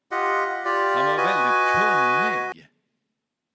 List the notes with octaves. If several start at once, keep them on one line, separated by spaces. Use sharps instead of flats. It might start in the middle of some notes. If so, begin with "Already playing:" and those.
F4 G4 D#5 F#5
F4 G4 D5
F#4 B4 D#5 G#5